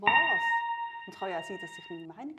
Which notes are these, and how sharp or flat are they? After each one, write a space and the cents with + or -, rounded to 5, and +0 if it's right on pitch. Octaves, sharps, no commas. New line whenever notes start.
A#5 -5